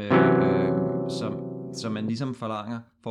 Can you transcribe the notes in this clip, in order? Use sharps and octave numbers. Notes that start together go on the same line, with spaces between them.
C3 E3 F#3 C#4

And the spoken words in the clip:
øh, øh, som, som man ligesom forlanger for